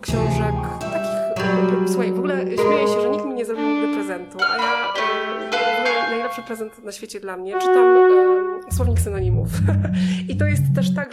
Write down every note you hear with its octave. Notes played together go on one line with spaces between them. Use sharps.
D2 C3 E3 F3 D#4 G#4
G5 C#6
G3 E5 E6 G6
F#3 G3
G#3 A#4
D4
F#5 F6
D5 B5
A3 G4
A4 B4 F5
F5 G#5 C#6 G6
F#4
F2
E2
A1
E3
G2
F#3
G2
C#3
F#3